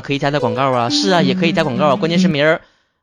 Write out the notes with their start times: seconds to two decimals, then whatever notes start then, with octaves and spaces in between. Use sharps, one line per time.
0.24 B6
0.40 B4
0.56 G#6
0.73 G5
0.89 D4
1.08 C#5
1.19 F#3
1.44 G3
1.63 C5
1.76 F#3
1.96 G#3
2.15 F#3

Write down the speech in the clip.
可以加点广告啊，是啊，也可以加广告啊，关键是没人，